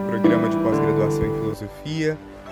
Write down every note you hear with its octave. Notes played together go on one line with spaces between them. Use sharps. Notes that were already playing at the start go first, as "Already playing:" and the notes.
Already playing: G3
E3
D3